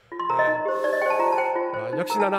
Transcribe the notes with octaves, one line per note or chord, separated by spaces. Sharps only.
F4
C6
A#4 A#5
D#5
D#4
G4 C5
D#4 D5
D#5
G4 C5 G5 A5
F4 A#5
A5
C5 G5
F4
C5
D#4
A#4 A#5
A5